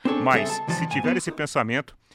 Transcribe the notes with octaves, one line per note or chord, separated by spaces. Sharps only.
C4 D4 G#4 A4 C#5
C#2 G3 C4 G#4 A4 E5
A5
C#2 E3 F3 D5 A5
G#2 G#5
B3 B4